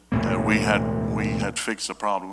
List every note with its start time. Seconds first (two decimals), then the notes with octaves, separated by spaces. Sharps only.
0.12 E1 D2 A2 A#3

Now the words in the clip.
that we had we had fixed the problem.